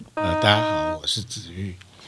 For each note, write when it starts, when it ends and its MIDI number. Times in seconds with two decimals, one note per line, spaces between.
0.17 0.92 63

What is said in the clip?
呃，大家好，我是子玉。